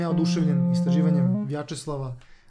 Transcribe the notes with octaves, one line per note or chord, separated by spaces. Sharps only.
F3
F3
F#3
G#3